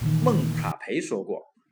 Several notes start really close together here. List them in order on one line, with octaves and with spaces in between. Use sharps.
A#2 E3 D#3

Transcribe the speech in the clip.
孟塔培说过